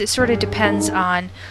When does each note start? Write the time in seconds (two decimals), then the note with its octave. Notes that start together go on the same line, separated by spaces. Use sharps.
0.19 G2 G3 G#3
0.64 D#4 A4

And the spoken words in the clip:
It sort of depends on